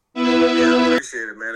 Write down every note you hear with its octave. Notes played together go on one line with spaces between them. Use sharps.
B3 E4 B4 E5